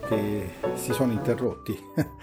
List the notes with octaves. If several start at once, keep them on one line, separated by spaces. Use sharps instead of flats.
D5
B2 F#3 A4 C#5
B2 F#3 A4 C#5
G#4 B4
C#3 E3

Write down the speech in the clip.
che si sono interrotti.